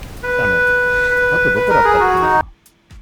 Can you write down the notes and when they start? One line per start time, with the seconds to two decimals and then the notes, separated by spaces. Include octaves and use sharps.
0.23 B4
1.11 B4
1.55 B4
1.70 A#4
1.84 G#4
2.00 F#4
2.21 D#4